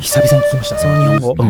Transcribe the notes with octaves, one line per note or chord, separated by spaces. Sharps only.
D5
D#5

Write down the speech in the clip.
久々に聞きましたその日本語、うん。